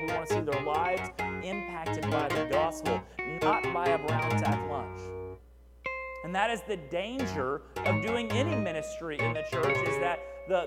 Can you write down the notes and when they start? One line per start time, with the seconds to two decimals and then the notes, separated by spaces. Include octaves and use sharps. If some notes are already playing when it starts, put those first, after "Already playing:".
Already playing: A#4
0.08 F2 F3
0.30 G#2 G#3
0.52 C3 G#4
0.75 F#2
0.85 F#4
0.97 F#2
1.19 F#2 G#4
1.52 F4
1.86 G#2 D#4
2.03 G#2
2.08 D#3 C#4
2.19 C#3
2.30 F3 D#4
2.35 D#2 D#3
2.53 F2 F3
2.85 F#2 F#3
3.19 F#4
3.41 D#2 D#3
3.53 F#4
3.64 C3
3.86 C#3 G#4
4.08 A#2
4.19 A#2 A#4
4.30 G#2
4.45 G#2
4.52 F#2
5.86 C5
7.19 F#2
7.76 F#2
7.86 G#2 C#5
8.07 F#2
8.30 G#2
8.52 D#5
9.19 A#2 C#5
9.35 D#5
9.52 C3
9.63 C#3
9.70 C#5
9.75 C3
9.86 C#3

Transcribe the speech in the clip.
We want to see their lives impacted by the gospel, not by a brown sack lunch. And that is the danger of doing any ministry in the church is that the,